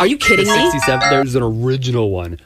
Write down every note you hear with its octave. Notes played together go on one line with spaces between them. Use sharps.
E6 A#6 C7
E5 A#5 C#6 G#6
G5 D6 F#6 A#6 E7
C#5 F5 E6 F6 A#6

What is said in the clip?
Are you kidding me? 67. There's an original one.